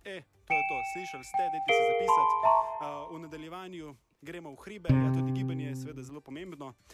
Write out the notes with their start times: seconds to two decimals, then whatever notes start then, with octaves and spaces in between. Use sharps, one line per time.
0.50 G5 C#7 D7 E7
1.34 G5
1.68 G#4 A#4 F5 C7 D7 G7
2.08 A5 B5 C6
2.43 E5 A5 A#5 C6 C#6
4.89 C3